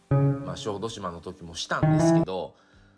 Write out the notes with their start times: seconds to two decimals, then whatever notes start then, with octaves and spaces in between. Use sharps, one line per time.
0.11 C#3
1.83 D#3
1.99 E3